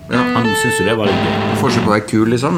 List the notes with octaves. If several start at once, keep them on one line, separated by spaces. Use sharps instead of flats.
B3
A4
G#2 A3 G4
F#2 A#2 F#3